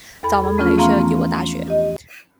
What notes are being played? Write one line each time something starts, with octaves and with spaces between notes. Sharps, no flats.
E2 A4 B5
G#4
F3 A3 C#4 D4 F4
E3 B3 C#4 F5 A#5 C6
G4 D#5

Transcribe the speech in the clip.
找我们马来西亚有个大学。